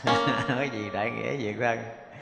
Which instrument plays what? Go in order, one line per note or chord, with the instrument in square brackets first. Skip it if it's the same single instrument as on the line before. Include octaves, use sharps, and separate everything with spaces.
[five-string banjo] A#3 C#4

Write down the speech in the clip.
cái gì đại nghĩa diệt thân.